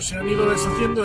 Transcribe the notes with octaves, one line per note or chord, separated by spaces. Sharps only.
D3 G4
F#3
D3
D3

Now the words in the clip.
se han ido deshaciendo